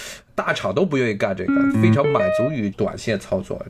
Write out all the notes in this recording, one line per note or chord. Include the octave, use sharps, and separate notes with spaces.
C#4
A2
A4
D#5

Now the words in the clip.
大厂都不愿意干这个，非常满足于短线操作。